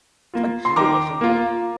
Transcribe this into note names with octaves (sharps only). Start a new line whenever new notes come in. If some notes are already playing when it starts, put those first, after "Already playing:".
A#3 F4
C6
D#3 A#5 D6
A#3 F4